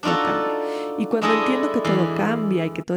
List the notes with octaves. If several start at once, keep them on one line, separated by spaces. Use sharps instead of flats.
D4 D#4 F4 F#4 A4
G#3 D4 E4 G#4 A4 D#5
E2 C6